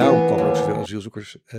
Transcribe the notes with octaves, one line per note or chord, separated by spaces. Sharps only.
E3 B3
D#2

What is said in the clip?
Daarom komen er ook zoveel asielzoekers